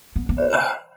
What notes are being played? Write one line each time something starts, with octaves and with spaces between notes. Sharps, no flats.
B3
B3